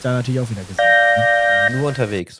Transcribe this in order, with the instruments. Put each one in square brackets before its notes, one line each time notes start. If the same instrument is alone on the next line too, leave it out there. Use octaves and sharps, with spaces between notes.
[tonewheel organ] D5 F5 G6 A#6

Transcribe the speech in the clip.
da natürlich auch wieder gesehen. Ne? Der, Nur unterwegs